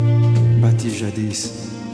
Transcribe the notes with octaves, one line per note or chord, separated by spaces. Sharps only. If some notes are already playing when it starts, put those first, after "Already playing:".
Already playing: A#2